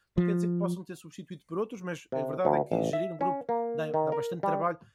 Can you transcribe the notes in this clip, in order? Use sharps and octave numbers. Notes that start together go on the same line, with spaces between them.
F3
C3
D2
A1
E5
C#4
A#3
D#3
A#4
G3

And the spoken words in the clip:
Não quer dizer que possam ter substituído por outros, mas a verdade é que gerir um grupo dá, dá bastante trabalho,